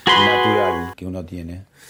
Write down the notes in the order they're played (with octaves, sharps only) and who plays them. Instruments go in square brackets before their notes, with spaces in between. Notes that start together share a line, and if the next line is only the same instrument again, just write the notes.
[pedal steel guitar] F#4 G#4 B4 B5 C6